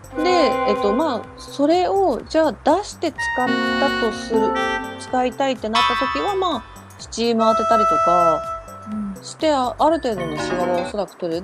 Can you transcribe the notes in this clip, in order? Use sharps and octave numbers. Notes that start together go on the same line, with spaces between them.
C4 B4
A#5
A#3 C4 F#4
C4 A4
G4
B5 C#6 D#6 E6 G6 A6
E5
A6
D3 A#3 G4 C#7 G7
D#4 F#4 D5 F5 A#5 C6
B3 D#4 F4 G4 D#6
B4
C#5 G5 A5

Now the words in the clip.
で、えっと、まあ、それを、じゃあ出して使ったとする、使いたいってなった時は、まあ、スチーム当てたりとかうんして、あある程度のシワはおそらく取れる。